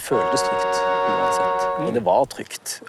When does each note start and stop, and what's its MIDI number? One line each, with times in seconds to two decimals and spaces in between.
0.12 1.95 70
0.12 1.95 73
0.12 1.95 78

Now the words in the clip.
føltes trygt uansett. Og det var trygt.